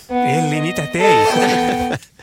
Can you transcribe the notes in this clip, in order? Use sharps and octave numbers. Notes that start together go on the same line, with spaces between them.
B3
D#5
A4 D#5
B3 G5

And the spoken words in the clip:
Elli, mitä teit?